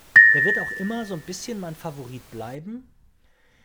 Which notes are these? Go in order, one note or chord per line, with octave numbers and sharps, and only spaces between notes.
A6 A#6